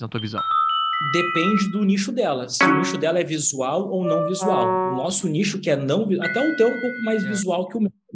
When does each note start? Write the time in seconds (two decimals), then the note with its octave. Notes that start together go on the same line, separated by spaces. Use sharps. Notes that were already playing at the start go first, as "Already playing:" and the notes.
0.18 G7
0.38 E6
0.51 D#6
0.69 F#7
0.93 B6
1.19 D#7
1.35 E6
2.61 F#3 C#4
4.03 D5
4.41 F#3
6.22 F#6 B6 C7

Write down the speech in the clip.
na tua visão? Depende do nicho dela, se o nicho dela é visual ou não visual. O nosso nicho, que é não até o teu é um pouco mais é. visual que o meu.